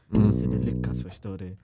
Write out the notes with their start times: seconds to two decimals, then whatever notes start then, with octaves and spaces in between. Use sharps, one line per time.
0.15 B1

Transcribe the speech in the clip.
Mm. Så det lyckas, förstår du?